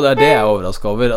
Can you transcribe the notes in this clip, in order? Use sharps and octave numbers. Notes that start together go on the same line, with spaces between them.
A4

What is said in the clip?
Det er det jeg er overraska over.